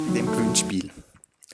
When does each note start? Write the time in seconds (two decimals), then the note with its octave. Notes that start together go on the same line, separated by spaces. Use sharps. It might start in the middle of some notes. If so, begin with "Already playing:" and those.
Already playing: D#3
0.09 F#3
0.27 A3
0.46 F#3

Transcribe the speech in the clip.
bei dem Gewinnspiel?